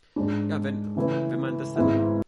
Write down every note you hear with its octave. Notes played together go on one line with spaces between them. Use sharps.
G#2 G#3 D4
C#3 E3 A3 E4 B4
G#1 G#2 G#3 B3 E4